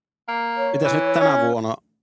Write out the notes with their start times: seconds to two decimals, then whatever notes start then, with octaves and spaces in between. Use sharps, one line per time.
0.28 A#3
0.57 C#5
0.84 E3
1.21 C#4